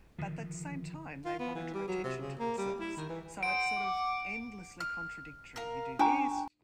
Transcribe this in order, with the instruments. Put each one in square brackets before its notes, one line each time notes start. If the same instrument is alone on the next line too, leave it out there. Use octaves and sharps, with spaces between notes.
[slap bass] D3 D#3 F3
[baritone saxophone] F4
B3
E3
G3
F#3
C3
C#3
A#3
G3
E4
D#3
E3
[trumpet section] G#4 C5 [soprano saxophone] F#5 [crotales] D7
[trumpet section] D6
[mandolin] F6
A#4 F5
[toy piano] D4 G#5 A#5 [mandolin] G5 C#6 D6